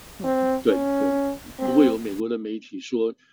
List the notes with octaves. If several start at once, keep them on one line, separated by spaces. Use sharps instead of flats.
C4
C#4
C4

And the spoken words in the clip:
嗯，对对，不会有美国的媒体说，